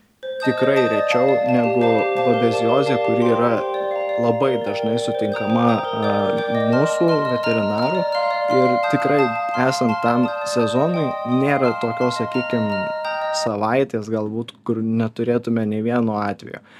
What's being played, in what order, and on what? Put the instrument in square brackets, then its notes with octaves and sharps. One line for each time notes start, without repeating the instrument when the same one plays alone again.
[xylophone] C5
D#5 A5 D#6 G6
C5
D#5 A5 D#6 G6
D5
F5 A5
D5
F5 A5
G4
C5 F5 A5 D6
G4
C5 F5 A5 D6
A#4
D5 F5 A5 D6
A#4
D5 F5 A5 D6
G4
C5 G5 C6
G4
C5 G5 C6
D5
F5 A#5
D5
F5 A#5
A#4
D5 G5
A#4
D5 G5
C5
G5 A#5 D#6 G6
C5
G5 A#5 D#6 G6
A#4
D5 G5 D6 G6
A#4
D5 G5 D6 G6
D#5
A5 C6 F6
D#5
A5 C6 F6
D#5
A#5 F6
D#5
A#5 F6
D5
F5 C6 F6
D5
F5 C6 F6
F5
A5 D#6 G6
F5
A5 D#6 G6
F5
A5 C6 F6
F5
A5 C6 F6
D5
A5 D#6 G6
D5
A5 D#6 G6
D#5
G5 C6 D#6
D#5
G5 C6 D#6
F5
A5 C6 F6
F5
A5 C6 F6
D#5
A#5 F6
D#5
A#5 F6
D#5
G5 A#5 D#6 G6
D#5